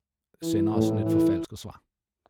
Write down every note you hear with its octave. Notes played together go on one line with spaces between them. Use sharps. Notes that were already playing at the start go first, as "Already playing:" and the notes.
E3
A2 E3
E3